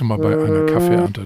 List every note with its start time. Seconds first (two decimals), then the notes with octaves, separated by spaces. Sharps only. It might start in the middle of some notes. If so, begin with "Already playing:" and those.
0.18 D#3
0.47 D#3
0.76 F3